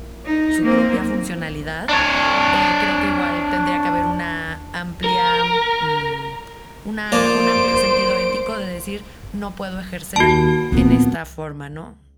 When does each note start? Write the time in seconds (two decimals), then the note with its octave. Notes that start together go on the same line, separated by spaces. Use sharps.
0.25 D#4
0.62 A#3 C4
1.89 D4 C#5
5.04 A#4
7.12 F3 A#3 C5 D5 D7
10.16 D#2 F#4 A5
10.72 D2 A#2 B3 C4